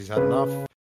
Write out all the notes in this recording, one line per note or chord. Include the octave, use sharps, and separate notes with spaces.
C#3 B4